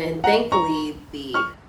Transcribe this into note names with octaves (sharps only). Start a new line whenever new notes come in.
F#5 A#5
A#5 C#6
C#6 F6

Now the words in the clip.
And thankfully, the